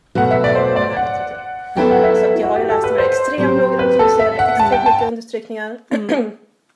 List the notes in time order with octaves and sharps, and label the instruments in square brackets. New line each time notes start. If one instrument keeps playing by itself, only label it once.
[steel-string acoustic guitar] B2 F#3 A3 [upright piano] F#5
[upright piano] E5
D5
C5
D5
F#5
[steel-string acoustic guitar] F#3 B3 E4 A4 [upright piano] G5
[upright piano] F#5
E5
F#4
G4
A4
B4
C5
[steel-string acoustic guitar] F#3 C4 G4
[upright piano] B4
A4
E5
F#5
A5
G5
A5